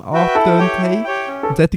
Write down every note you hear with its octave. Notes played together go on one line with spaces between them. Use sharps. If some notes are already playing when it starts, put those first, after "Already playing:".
F#4 B4 E5 G5
E4 A4
G4 C#5 G5
E4
G4 C#5 G5
C#4
A4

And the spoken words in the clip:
angetönt haben und solche,